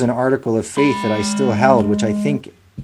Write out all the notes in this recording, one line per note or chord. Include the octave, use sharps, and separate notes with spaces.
G#3 B5